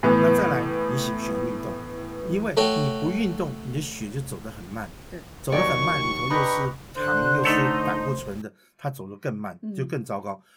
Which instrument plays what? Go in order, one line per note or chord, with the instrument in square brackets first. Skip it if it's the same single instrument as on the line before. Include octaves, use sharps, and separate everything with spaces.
[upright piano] A2 E3 B3
[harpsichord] A3 F#4 A4 C#5 G5
[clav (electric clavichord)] D#2 D#3 F#3 [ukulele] F#4 C#5 D5 [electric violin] C#6
[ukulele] D4 A#5 B5 [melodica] G4 B4 D#5
[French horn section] D3 [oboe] C5 [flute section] F#6
[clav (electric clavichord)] A3 A4 C#5 [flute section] D#4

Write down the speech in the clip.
那再来，你喜不喜欢运动？因为你不运动，你的血就走得很慢，对，走得很慢，里头又是糖又是胆固醇的，它走得更慢，就更糟糕。